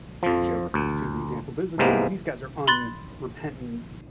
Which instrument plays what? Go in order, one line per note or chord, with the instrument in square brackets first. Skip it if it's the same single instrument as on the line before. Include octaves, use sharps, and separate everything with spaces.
[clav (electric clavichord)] F2 F3
D2
C2 G#2 C3 G#3 A#3 B3
[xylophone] B5 C6 F#6 A6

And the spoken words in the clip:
and Joker as two of the example. Those, are- those these guys are unrepentant.